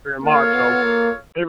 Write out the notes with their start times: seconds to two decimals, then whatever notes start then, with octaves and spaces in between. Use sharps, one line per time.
0.24 A#3 F4 A4 C#5 F5
0.54 B3
0.83 A#3